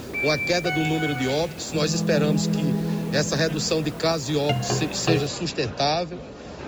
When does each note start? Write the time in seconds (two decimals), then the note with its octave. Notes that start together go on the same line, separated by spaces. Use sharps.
0.14 D7
0.64 F#5 C#7
1.67 E3 G#3
4.49 F5
4.70 A#1
5.08 G#2